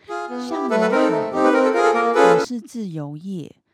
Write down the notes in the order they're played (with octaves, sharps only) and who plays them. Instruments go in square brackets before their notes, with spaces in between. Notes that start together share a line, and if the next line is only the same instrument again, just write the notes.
[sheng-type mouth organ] F4 G#4
B3
E4 G4
A3 A4 B4
A4 B4
C4 D#4 A#4
A4
A3
C4 D#4 G4
B4
C4 A#4
A4
F4 G#4 A#4
A4
A#3 A#4
C#4 F4 G#4 A4 B4